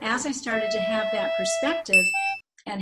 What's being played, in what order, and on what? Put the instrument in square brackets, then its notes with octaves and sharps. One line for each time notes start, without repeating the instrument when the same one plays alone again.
[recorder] E5
[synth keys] E7
[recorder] G5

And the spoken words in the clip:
as I started to have that perspective and